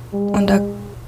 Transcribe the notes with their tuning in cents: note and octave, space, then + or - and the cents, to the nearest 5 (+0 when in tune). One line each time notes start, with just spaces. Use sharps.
G#3 -45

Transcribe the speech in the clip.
Und da,